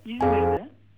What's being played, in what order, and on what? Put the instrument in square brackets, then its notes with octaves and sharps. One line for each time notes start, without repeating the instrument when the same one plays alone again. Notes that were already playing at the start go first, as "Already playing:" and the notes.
[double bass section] F2 [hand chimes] G#4 F5 G#5